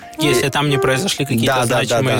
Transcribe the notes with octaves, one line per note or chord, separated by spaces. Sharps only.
D#4
F4
G4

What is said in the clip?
Если и, там не произошли какие-то да, значимые да, да, да.